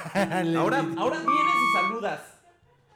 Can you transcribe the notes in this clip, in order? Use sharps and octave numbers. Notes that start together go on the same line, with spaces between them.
E3 F#3 G3
C#6 D6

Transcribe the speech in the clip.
La ahora, envidia. ahora vienes y saludas.